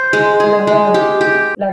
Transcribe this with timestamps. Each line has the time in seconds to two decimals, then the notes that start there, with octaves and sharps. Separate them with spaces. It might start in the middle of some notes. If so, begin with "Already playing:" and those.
Already playing: C5
0.13 G#3
0.40 G#4
0.67 G#3
0.94 G4
1.21 G4